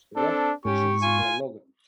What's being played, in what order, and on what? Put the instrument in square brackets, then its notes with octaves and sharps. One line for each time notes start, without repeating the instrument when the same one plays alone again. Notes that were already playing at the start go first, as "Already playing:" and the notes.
[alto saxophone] C4 [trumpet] D4 [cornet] A4
[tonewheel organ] G#2 [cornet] C#4 [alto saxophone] G4 [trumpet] C#6
[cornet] F4 [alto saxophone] G#5